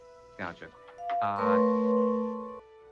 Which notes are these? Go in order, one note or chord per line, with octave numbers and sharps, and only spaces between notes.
F5
A3 A#4 B4 C#5 C6 C#6